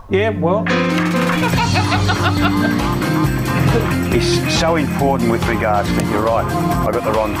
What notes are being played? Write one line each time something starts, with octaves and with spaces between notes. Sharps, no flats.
G2
F3
C4
C4
A#3
A#2
G2
G2
G2
G3
A#3
C3
C3
F2
F4
F4
F3
F1
C4
C4
F2
F2
F3
A#1
F2
F2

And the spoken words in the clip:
Yeah, well. It's so important with regards to. You're right. I got the wrong.